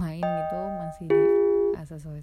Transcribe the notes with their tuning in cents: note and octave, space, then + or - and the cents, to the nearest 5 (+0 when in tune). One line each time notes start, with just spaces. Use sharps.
D#5 +0 G5 +0
F4 +0 G#4 -40